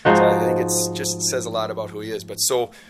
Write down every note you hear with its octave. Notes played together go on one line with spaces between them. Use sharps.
G#2 F3 D#4 F#4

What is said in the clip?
So I think it's just says a lot about who he is. But so